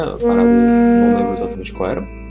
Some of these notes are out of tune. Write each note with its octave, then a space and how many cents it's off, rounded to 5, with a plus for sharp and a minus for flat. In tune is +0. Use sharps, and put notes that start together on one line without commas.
A#3 +20